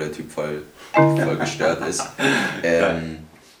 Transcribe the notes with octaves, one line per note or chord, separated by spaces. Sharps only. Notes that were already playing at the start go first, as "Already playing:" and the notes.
D3 E4 D#5 G#5